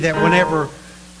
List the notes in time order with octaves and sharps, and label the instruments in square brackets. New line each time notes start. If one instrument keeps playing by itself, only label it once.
[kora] D#3 G#3 D#4